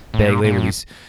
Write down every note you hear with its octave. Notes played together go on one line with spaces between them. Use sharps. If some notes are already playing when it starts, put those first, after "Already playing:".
A2
A#2
A#2
A2